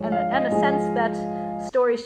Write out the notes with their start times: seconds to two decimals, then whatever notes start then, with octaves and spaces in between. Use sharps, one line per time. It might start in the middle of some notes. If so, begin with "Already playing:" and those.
Already playing: G#2 F3 G#3 C#5
0.12 F5
0.32 D#5
0.51 G#2 F3 G#3 G#4